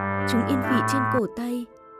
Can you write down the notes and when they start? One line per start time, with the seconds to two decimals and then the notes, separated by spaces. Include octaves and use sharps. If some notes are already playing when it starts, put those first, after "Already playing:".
Already playing: G2 G3
0.19 D4 G4
0.62 A2 A3 D4 G4